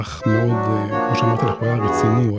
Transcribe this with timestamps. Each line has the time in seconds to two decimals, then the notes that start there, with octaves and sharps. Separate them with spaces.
0.22 D2 C5 E5
0.47 F#3 D4 F#4
0.90 F3 A#3 D4 F#4 C#5
1.34 E3 A3 A#3 G4
1.61 D#3 D5
1.78 E2 G2 B3 F#4 G#4